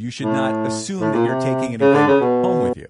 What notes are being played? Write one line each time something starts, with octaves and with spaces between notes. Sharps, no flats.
A2
A2
A#2
C3
C#3
D3
C#3
B2